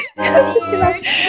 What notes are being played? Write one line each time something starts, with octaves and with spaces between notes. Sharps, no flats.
G2 G3 D#4 C5 G#5 G6
G2 E6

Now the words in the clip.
just imagine